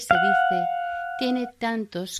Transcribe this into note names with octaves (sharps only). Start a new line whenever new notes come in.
F5 F#5